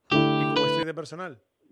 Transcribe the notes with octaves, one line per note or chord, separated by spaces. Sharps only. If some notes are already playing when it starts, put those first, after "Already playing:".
D3 A3 E4 G4
B4